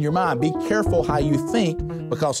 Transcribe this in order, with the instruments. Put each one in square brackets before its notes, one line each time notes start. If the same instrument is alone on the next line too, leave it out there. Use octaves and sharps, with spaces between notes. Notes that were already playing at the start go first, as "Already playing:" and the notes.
[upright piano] B4
A#4
F#4
E4
E4
[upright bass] G2 [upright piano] F4
[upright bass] C3 [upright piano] F4
[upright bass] C#3 [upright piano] F4
[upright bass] D3 [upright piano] D#4
[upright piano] E4
F#4
F4
[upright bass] D#3
E3
D#3